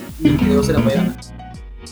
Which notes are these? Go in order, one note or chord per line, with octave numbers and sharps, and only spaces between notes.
E1 E2 C3 D4
E2 G3 B3
C2
C#2 A#2 C#3 A3
F3 G#3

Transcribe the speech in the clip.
Mr. Ego se la puede ganar.